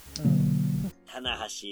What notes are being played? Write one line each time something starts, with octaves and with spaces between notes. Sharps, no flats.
B2 D3 F#3 A#3